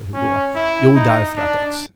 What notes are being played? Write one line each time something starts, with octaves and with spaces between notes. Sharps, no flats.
C#4
E4
D#4
D4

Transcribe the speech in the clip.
Hur då? Mm. Jo, därför att X.